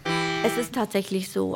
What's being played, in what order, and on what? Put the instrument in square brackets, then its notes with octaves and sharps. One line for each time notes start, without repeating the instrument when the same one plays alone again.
[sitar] E3 E4 [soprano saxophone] G4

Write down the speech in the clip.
Es ist tatsächlich so.